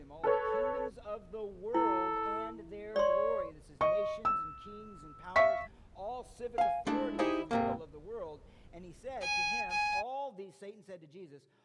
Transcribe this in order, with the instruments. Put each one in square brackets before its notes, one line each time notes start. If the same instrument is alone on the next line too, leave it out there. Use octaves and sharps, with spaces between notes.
[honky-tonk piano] A4 B4 C#5
[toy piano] E4 [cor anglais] A4
[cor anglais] C#5 [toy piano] D5 C6
[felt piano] D#5 C#6
E6
E5 F5 C#6 B6
[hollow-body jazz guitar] F5 G#5
G#3 A3 D4 E4
D#4 E4 G4 G#4 C5 D#5
G#2 C3 A#3
[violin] G#5
G#5